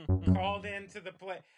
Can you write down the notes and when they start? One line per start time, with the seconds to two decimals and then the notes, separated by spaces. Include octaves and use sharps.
0.09 F#2
0.27 F#2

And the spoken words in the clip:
called into the play.